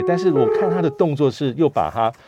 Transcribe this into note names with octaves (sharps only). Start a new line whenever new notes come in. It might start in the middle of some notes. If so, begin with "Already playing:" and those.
Already playing: F#4
A4
G#4